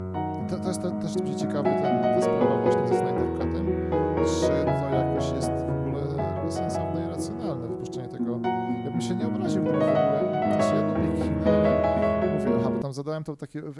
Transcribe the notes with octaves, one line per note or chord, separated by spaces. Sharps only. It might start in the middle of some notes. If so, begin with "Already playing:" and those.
Already playing: F#2
D#3 F#5 A#5
G#2
G#2
G#2
F#3
G#2
F#3 E5 G#5
D#5 F#5
A#2
D#5 F#5
F#3
A#4 C#5
A#2 G#4 B4
F#3 G#4 B4
F#3 F#4 A#4
E2
E2
F#3
D#3 G#4 B4
E2 A#4 C#5
F#3 B4 D#5
C#3 E5 G#5
E2 D#5 F#5
E2 C#5 E5
E2 D#5 F#5
C#3
C#3
F#2 E5 G#5
C#5 E5
E3
D#5 F#5
F#2
E5 G#5
E3
E3
E3
F#3
F#3
A#2
F#3 F#5 A#5
A#2
A#2
G#2
D#3
B4
D#3 C#5
D#5
E5
D#3 D#5 F#5
F#3
F#5
G#2 E5
D#5
C#5 E5
D#3
E2
E2
G#3 B4 D#5
C#5 E5
G#3
E5 G#5
G#3
C#5 E5
F#3 C#5 E5
A#2 A#4 C#5